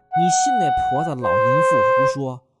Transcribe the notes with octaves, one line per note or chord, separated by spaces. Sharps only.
F#5
C5